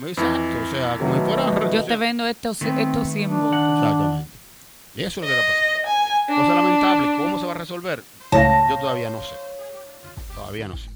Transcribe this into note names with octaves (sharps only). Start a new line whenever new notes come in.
F2 E3
B2 D#3 F#3 A3
D#3 A3 B3 C4
D4
D#3 F#5
D#5
G#5
D4
C#2 A2 C#5 F5 A5 A#6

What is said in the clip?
exacto, o sea, como si fuera... Yo o sea, te vendo estos, estos 100 votos. Exactamente. Y eso es lo que está pasando. Cosa lamentable, ¿cómo se va a resolver? Yo todavía no sé. Todavía no sé.